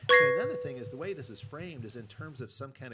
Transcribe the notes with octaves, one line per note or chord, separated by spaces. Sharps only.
B4 C#6 G#6 A#6 C7